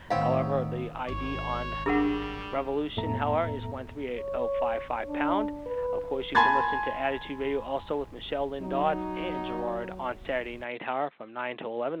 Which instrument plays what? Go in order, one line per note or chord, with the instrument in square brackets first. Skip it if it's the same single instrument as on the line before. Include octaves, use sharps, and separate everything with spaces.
[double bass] A2 D#3 [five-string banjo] B3 C4 C#5 [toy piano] F5
[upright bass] G#1 [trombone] C#5
[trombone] G3 [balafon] D4 [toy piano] G#4 A#4 F#5
[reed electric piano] F2 A2 B3 A4 E5 A#5
[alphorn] C#5
D4
B4
[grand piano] G#5 A5 B5 C6 G#6 A6
[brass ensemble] F#3 D#4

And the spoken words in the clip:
However, the ID on Revolution, however, is 138055 pound. Of course, you can listen to Attitude Radio also with Michelle Lynn Dodds and Gerard on Saturday night, Hour from 9 to 11.